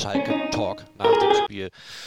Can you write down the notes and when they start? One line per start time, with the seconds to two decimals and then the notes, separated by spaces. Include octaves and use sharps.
0.15 C#4
0.30 D#4
1.04 A#4
1.13 G#4
1.21 G4
1.30 G#4